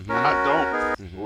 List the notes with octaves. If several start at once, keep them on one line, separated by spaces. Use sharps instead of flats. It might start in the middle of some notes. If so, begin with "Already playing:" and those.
C#4 F#4 A#4
B3 D#4 G#4